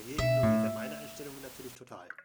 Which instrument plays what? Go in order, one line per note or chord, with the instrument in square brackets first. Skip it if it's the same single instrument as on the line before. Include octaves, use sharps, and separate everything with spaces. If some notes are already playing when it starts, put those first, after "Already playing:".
[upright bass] B2 [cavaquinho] E5
[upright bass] A2